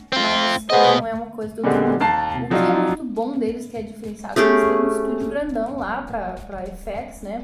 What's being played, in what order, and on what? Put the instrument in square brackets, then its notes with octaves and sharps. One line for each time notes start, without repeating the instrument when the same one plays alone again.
[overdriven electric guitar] C4 F4
[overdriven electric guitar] B2 D#5 [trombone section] B3 G#4 C5
[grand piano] A#2 D3 G3 G#3 B3 C4
D#2 A5 A6 C7
F3 F#3 C4 D4 D#4 F4
[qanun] A3 C#4 G4 G#4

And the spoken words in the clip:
mas também não é uma coisa do outro mundo. Hum. O que é muito bom deles, que é diferencial, é que eles têm um estúdio grandão lá pra, pra effects, né?